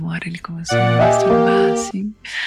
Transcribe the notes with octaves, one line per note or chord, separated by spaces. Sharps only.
A#2 D5 F#5
G4 D#5 E5 G#5
A#3